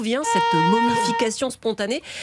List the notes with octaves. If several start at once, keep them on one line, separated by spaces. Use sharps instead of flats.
A#4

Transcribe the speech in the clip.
vient cette momification spontanée?